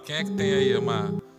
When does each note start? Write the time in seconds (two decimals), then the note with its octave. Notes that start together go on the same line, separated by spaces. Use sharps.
0.19 G3 G#4
0.38 A2 G4
0.56 A2 G#4
0.75 E3 G#4
0.94 G3 G#4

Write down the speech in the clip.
Quem é que tem aí uma